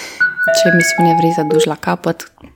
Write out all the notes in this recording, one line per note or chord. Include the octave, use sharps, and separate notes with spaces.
F#6
E5
G#6
C#7
G#5
A#4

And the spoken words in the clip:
ce misiune vrei să duci la capăt,